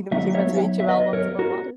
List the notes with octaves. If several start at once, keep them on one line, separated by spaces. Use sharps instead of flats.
F#3 B3 D#4 E5
C#5 E5
E5
B4 D#5
A#4 C#5
F#4 A#4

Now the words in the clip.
Op een gegeven moment ja. weet je wel wat wat, wat is.